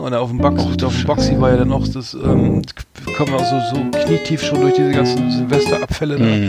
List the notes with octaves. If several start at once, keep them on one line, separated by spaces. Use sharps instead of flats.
F2 D4
G#1 A#3 C4
A1 G2 D#3 G3
C5
E3
F4
B2
D4
G#4
D4
F#4
B2
D#3
G#4
G#5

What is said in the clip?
Und auf dem Box, Och, auf dem. Boxy war ja dann auch das, ähm, kommen wir so, so knietief schon durch diese ganzen Silvesterabfälle, ne?